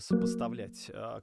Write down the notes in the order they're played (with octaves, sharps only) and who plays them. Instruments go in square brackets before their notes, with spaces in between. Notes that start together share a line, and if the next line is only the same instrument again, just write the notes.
[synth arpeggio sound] F#3 A#3